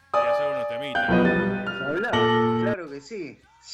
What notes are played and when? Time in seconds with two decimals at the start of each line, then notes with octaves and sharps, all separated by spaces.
0.14 D5 G#5 D#6
0.95 F5 G5 F#6 G6
1.08 B1 F3 B3 D#5
1.24 G3 A6 D#7
1.67 F6
2.13 A#2 A4 D6 A#6 F#7 G7